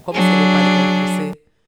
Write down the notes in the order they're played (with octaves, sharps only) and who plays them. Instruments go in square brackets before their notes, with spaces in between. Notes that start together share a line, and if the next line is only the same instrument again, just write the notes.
[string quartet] F#3 D4 G#4